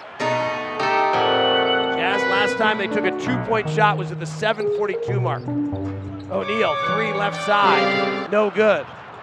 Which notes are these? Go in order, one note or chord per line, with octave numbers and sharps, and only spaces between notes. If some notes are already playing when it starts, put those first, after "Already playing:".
B2 A3 D#4
A3 D#4 G4 A4
F2 A#2 F#5
B4
A3
D4
F#4
B1
D#3
G#4
A#4
B2
D4
G2
C#5 D6
G2 E3 F#6 C#7
D5 G5
C#3 G3 G#3 C4 G4 A4 F5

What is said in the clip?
Jazz last time they took a two point shot was at the 742 mark. O'Neale, three left side, no good.